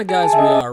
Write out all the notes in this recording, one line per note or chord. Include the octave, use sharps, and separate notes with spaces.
G#4 G#5
G#4 A5
E5
C#4 D#5